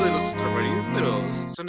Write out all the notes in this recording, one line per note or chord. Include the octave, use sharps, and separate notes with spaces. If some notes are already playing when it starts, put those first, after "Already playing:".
Already playing: F2 F3 G#3 F4
G#2 F3 G#3 D#4
C3 F3 A#3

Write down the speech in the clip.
de los ultramarines, pero sí son